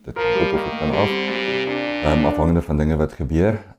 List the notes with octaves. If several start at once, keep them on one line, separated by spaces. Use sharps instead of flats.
F3 A#4
G3
D#3 A#3
A#3
D3 G3
C4
A#2 G3
C3
A#2 D4
D4
D4
D4